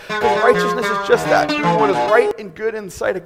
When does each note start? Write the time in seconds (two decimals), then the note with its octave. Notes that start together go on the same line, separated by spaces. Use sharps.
0.10 G#3
0.21 A#2
0.35 G#3
0.54 F3
0.82 G3
1.12 D#2
1.25 D3
1.49 D4
1.63 E3
1.78 C#3
1.93 A#2
2.08 G#4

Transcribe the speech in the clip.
Because righteousness is just that doing what is right and good in the sight of